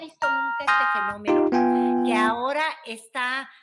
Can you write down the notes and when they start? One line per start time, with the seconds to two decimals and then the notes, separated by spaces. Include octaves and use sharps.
0.22 A#5 F6
0.67 G#5 C6 D#6 F6 G6 A#6
1.28 D#4 F4 G4
1.52 B3 F4 G5 G#5